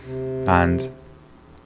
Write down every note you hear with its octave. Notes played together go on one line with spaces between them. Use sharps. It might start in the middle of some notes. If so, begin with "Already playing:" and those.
C3